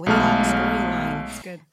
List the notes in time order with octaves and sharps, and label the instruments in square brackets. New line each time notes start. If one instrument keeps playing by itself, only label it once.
[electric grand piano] B1 G#3 A3 A5 F6